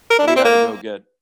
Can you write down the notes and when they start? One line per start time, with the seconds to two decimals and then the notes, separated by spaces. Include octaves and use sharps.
0.10 A#4
0.19 D4
0.27 E4
0.36 C4
0.44 A#3